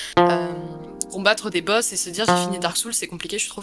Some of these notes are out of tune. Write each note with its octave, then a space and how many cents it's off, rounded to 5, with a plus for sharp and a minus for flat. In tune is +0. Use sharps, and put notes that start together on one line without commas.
F3 +0
F3 +25